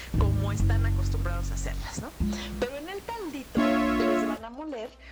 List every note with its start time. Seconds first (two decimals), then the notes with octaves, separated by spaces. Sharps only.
0.14 G#1 D2
0.60 F#1
2.20 G#3 F4
3.57 A#3 D4 F4 C#5 E5